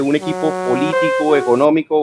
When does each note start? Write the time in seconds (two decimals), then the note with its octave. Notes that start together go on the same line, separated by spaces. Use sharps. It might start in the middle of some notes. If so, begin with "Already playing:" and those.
0.21 F#3
0.93 C5
1.29 F#4